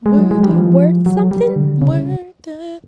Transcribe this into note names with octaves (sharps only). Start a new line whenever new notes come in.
G#3
F#3
G#3
G3
E3
F3
F#3
G3
D3
C#3